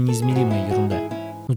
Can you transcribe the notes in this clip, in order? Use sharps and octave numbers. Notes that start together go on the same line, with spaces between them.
A4
G#4
G#2 E3
F#4
C#4 E4
D#4 F#4
E4 G#4
C#4 E4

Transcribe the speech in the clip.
неизмеримая ерунда. Ну,